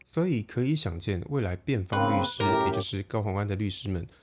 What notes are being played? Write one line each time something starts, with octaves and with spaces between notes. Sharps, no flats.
C#3 A#3 C4 B4
F#2 A2 G4 A#4